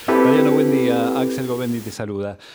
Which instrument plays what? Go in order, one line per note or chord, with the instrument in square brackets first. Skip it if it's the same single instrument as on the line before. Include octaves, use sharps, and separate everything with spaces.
[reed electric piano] C4 E4 G4 A4 B4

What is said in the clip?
Mariano, buen día. Axel Govendi te saluda.